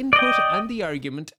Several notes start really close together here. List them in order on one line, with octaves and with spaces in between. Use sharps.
D5 D#5 G5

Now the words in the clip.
input and the argument